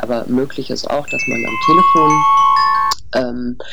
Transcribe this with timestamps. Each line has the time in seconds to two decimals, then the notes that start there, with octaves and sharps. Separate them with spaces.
1.08 E7
1.19 C#7
1.31 C7
1.47 C6
1.63 C#6
1.79 F#7
1.97 A5
2.10 C#7
2.21 C#6
2.37 C6
2.56 A6
2.75 G6